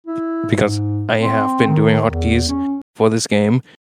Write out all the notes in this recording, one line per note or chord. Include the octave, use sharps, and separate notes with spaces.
E4
G#2
C4
D#3
E2
C#4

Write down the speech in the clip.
because I have been doing hotkeys for this game